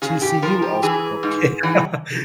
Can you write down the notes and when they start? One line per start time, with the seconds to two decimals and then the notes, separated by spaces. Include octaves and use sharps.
0.02 C#3 G#4
0.22 G4
0.42 F3 A#4
0.62 G4
0.83 E3 G#4
1.23 G#2
1.63 E3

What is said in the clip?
TCU ausgeguckt. Ja,